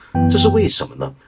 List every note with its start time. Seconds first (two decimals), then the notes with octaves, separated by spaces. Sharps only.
0.15 F#2 E3 B3 G5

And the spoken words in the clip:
这是为什么呢？